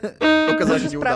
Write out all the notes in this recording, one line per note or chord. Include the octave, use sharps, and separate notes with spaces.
D#4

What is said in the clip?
okazała się Możesz nieudana.